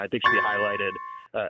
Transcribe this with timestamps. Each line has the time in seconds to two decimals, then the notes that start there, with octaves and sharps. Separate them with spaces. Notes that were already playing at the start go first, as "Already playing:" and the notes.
0.24 C6 C#6 A6